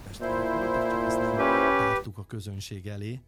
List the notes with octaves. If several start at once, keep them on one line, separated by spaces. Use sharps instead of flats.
A#2 E4 C5
C#4 G4 B4